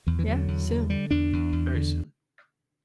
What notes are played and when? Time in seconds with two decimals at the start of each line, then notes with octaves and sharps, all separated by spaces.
0.07 E2 E3
0.19 E3
0.27 D3 F#3
0.48 E2
0.69 D3
0.90 D3 G3
1.11 E2 D4
1.33 E2
1.52 E2
1.75 D3